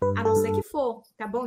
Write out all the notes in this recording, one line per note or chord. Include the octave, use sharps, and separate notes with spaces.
G2 B4
A4
G2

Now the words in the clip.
A não ser que for, tá bom?